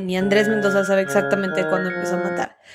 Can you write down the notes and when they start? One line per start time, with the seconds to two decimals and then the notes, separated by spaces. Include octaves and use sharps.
0.21 C#3 F#6
0.36 G#6
0.50 F#6
0.65 F6
1.06 C#3 F6
1.48 D#3 F#6
1.63 G#6
1.76 A#6
1.90 F3 C#7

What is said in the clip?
ni Andrés Mendoza, sabe exactamente cuándo empezó a matar.